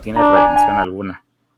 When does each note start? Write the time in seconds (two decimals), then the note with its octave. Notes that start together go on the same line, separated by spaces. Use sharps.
0.16 D4 A#5
0.37 G#5
0.56 G#5